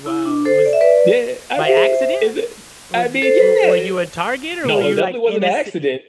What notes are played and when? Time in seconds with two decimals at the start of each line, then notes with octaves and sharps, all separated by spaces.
0.06 E4
0.26 D4
0.45 A4 C5
0.66 D5
0.73 E5
0.81 B4 D5
1.54 F5
1.64 C5 E5
3.22 A4 C5
4.81 F4